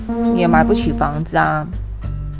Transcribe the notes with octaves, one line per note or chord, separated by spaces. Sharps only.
A#3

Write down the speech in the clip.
也买不起房子啊，